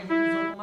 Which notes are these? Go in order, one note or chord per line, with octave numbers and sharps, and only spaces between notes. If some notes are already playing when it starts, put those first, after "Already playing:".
E4